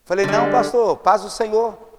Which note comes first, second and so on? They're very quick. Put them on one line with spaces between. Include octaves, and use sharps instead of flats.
D3 G3 G#3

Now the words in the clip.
Falei, não, pastor, paz do Senhor.